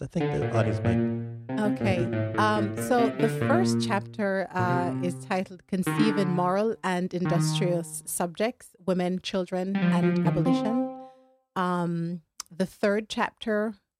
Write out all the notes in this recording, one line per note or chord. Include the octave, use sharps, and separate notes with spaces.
D3
A#2
A#2
A2
A#2
C3
C3
A#2
A#2
A2
A2
A2
A#2
C3
D3
A#2
A#2
C3
D#3
D3
D#3
G3
F3
F3
D#3
C4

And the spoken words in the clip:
I think the audience might. Okay. Um, so the first chapter uh, is titled Conceiving Moral and Industrious Subjects Women, Children, and Abolition. Um, the third chapter